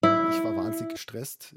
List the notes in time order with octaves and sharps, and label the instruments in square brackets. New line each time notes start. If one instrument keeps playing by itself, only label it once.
[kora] E4